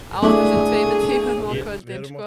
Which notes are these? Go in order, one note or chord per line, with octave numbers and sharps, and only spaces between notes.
A3 D4 E4 G#4 E5 D6